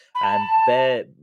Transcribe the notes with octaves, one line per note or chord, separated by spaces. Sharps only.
B5
A5